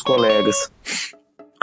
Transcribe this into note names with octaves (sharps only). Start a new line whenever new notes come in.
C#5
C5
C#5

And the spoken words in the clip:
colegas.